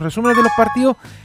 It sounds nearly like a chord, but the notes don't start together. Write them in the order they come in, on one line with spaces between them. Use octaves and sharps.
D6 A6 C#6 G#6 G#5